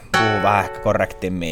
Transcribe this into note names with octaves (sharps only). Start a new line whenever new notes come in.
F#4 A4 C#5 F#5 G5